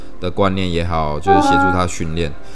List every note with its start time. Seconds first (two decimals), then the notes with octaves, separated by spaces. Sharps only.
1.27 G4
1.34 D4
1.42 C#4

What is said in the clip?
的观念也好，就是协助他训练。